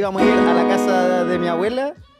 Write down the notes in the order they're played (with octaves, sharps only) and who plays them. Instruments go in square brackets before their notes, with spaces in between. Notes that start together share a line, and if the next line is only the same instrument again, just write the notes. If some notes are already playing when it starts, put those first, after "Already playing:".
[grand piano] G#3 B3 D#4 F#4